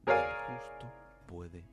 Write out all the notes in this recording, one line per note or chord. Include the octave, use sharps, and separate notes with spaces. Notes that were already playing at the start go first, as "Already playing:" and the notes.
G#4 A#4 C#5 D5 F5 G#5